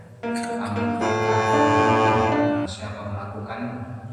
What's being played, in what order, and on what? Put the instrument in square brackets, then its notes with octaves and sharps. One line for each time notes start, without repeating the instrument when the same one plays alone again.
[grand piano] A#3
A#3
A#3
[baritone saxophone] A2 [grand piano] F4
[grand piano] A4
D4
A#2
A#2
D4